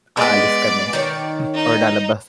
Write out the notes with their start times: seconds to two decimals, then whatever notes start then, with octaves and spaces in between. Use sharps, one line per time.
0.17 G#3 B3 D5
0.93 D#3 C#5
1.55 D#4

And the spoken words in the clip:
aalis kami, or lalabas